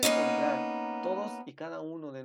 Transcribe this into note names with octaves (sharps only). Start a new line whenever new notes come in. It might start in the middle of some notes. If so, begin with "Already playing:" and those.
A#3 B3 C#4 D#4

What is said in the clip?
a encontrar todos y cada uno de